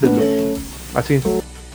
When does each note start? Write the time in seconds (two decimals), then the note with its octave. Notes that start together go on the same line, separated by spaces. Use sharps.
0.03 B3 D4
0.18 A3 C#4
1.25 F#3 A3